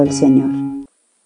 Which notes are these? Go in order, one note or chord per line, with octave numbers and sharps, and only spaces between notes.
C#3